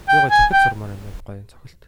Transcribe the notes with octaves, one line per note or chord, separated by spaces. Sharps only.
G5
G#5
G5